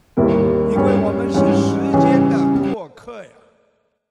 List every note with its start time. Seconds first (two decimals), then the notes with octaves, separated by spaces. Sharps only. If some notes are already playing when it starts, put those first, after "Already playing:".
0.17 D#2 D#3 G3 A#3 E4
0.76 G2 G3 C#4 G#4 C#5
1.34 G#2 E3 G3 C#4
1.93 C#3 E3 G3 C#4 G#4
2.55 G3